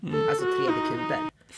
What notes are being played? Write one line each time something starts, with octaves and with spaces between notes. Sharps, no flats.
A4
F#4
D#4
D#4